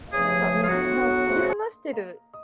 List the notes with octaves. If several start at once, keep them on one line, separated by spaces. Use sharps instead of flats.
E2 C#3 F3 A3 G#4
F4
A2 F#3 B3 D4 F#4
F2 C#3 F3 A3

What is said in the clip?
なんかうん。なんか突き放してる